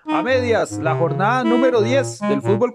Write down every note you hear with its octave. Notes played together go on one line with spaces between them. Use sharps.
D#4
G2
G#2
C3
C#3
E4
A#2
G#3
A#2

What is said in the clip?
a medias la jornada número 10 del fútbol